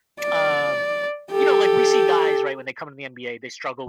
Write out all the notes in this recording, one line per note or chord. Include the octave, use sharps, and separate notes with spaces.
D5
G4 A4